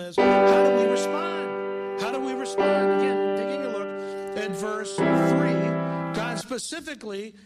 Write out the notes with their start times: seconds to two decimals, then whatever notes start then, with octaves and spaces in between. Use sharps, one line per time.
0.18 G3 B3 D4 G4
2.58 G3 D4 G4
4.98 E3 G3 C4 E4